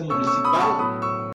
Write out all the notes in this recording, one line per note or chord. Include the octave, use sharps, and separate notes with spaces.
B2 A3 C#4 C#6 E6
C#6 E6
B5 D#6
A5 C#6
A2 F#3 B3 B5 D#6
C#6 E6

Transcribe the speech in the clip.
municipal